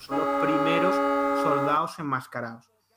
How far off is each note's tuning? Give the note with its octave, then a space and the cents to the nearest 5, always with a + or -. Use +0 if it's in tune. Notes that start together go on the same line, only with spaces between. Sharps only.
C#4 +25 E4 -40 G#4 -5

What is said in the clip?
Son los primeros soldados enmascarados.